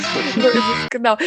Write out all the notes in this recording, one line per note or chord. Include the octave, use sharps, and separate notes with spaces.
F4 E5
F#3 G4
D#4
D#5 B5
D#2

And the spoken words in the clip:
So ist es, genau.